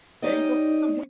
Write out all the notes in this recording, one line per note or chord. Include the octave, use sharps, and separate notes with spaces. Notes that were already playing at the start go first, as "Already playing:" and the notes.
C#4 D#4 G4 D5 D#5